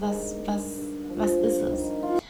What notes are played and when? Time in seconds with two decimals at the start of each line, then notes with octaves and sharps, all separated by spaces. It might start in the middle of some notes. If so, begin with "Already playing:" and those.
Already playing: G#2 D#3
0.15 G2
0.46 G2
0.78 G2
1.09 F3
1.41 G2
1.72 D#3
2.03 F4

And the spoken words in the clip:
Was, was, was ist es?